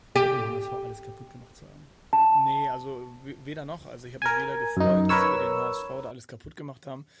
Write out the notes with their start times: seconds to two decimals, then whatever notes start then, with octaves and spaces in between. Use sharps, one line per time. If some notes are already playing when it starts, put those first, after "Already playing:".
0.16 G4
2.13 A5
4.22 A#4 G#5
4.77 F#2 D#4
5.09 A#4 B4 C#5 E6